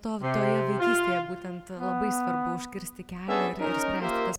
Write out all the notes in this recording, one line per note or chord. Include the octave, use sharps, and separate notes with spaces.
C3
F4
B3
B3 C#4 D4 G#4 A4 E5
C#4 D#4 A#4
A#3 F4 G4 A#4 C5 E5